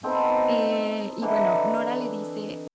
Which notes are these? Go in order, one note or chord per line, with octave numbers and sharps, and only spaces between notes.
B3 C4 D#4 A4
D3 E3 D#5 A#5